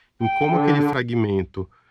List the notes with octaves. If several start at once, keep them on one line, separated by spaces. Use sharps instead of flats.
G5
D3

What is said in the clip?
em como aquele fragmento